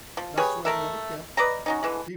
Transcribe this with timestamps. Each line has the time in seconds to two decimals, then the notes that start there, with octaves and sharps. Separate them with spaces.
0.17 F3
0.37 G4 G#4 B4 C#5
0.65 A3 A#4 E5
1.37 B4 D5 D#5 A#5
1.66 F#3 C#4 D#4
1.83 D3 E3 G#3